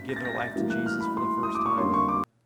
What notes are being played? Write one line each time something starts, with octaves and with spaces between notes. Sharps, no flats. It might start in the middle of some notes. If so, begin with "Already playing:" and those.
Already playing: F#2 A#3 B6
A#6
A6
A#6
A#6
A6
A2 E3 G3 A#3
F#6
F6
B5
C6
D#6
D6
C#6
F2 D3 G3 A#3 C#4 C6
C#6
D6